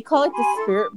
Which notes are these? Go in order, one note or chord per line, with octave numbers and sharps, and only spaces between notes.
C#4 E4 G4 A#4
G4 G#5 B5 C6
E4 A4 C6
D6